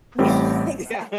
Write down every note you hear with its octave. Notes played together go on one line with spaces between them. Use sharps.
A1 A2 G3 C4 G4